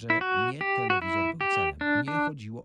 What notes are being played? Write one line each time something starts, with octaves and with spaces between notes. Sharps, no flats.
E4
F#4
G4
F#4
E4
G4
D4
D4